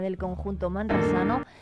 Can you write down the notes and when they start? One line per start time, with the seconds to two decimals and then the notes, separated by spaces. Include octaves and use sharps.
0.19 D2
0.89 D#2 A2 A#3 D4 A4 A#4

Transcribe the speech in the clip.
del conjunto manresano